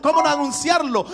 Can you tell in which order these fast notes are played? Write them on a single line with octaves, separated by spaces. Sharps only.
B5 C#6 F#5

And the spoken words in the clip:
¿Cómo no anunciarlo?